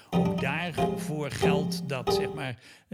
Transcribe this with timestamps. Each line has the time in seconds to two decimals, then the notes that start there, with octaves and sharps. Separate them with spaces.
0.13 F2 D3 G3 D#4
0.26 D4
0.38 D#4
0.78 C3 F3 G#3 F4
1.42 F2 D3 G#3 G4
2.07 G2 D3 G3 G#4